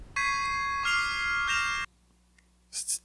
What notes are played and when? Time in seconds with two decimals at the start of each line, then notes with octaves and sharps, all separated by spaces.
0.16 C#6 G6 G#6 B6 C7 D#7
0.83 C#6 D6 F6 C7 F7 G7
1.47 F6 G6 A#6 E7 F7